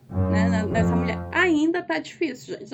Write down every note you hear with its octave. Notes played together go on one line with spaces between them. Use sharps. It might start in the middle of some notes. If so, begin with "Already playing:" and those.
F#2
F2